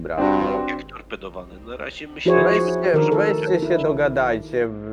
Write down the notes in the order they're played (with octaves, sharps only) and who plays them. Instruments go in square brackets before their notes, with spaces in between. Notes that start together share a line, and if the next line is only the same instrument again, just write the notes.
[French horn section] G2 [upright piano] C4 D4 F#4
[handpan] F3 E4 F#4 G#4 C5 C#5
D#3 A#4
A4
E4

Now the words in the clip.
brat, no. Jak torpedowane. Na razie myśleliśmy... Weźcie, weźcie się, dogadajcie